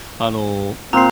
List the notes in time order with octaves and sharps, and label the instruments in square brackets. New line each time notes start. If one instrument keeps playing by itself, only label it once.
[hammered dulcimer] A#2 [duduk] C4 [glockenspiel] A#5 C7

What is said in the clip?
あの